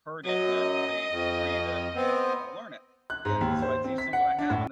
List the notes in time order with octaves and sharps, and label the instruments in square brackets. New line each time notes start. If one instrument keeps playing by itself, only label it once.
[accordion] F#2 F#3 [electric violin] D#5
[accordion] F2
B3 C4
[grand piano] F#6
G#2
D#2
C5
C4
B6
F#5
D4
A2